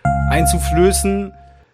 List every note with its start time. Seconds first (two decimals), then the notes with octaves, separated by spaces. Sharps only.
0.05 C#2 F5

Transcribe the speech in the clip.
einzuflößen.